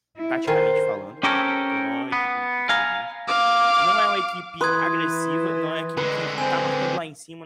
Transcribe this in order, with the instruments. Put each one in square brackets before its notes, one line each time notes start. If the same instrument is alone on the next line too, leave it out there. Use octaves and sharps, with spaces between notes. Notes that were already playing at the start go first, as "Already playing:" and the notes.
[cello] E4
[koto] D#3 F4 G#5 [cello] C5
[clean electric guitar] C#4 G4 A4 A#4 C5 C#5
B3
F5 G#5 A#5
[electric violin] F5 D6
[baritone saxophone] E3 [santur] B4 [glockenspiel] C6 D#6 G#6
[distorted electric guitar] D3 G#3 [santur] B4
[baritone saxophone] C4 [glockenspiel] G#5